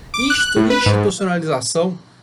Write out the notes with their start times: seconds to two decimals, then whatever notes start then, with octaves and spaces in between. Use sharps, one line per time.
0.14 D6
0.30 F#6
0.56 A2
0.70 B4
0.86 G#2